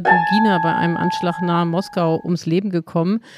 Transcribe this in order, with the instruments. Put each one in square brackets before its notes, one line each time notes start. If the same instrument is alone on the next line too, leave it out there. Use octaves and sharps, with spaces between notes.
[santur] G#5 A5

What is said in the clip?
Dugina bei einem Anschlag nahe Moskau ums Leben gekommen.